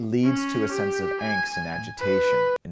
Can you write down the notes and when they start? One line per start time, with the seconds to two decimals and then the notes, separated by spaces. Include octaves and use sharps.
0.24 C#4
0.71 G4
1.21 G#5
2.00 B4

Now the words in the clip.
leads to a sense of angst and mm-hmm. agitation mm-hmm.